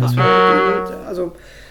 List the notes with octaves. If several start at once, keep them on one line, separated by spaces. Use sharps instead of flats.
F#3 A#4